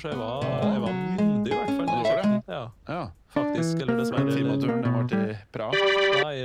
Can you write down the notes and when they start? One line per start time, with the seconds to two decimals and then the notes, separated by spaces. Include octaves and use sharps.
0.12 B3
0.41 C3
0.62 G#3
0.86 F#3
1.18 G#3
1.51 G#4
1.68 C#4
1.88 G#5
2.05 E5
2.24 G#3
3.36 D4
3.58 E3
3.88 A#3
4.17 C#3
4.69 A#3
4.85 B2
5.13 G3
5.73 G4 D5 B5